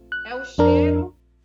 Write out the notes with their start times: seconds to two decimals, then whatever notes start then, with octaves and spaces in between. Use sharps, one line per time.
0.12 F#6
0.58 F2 D4 A#4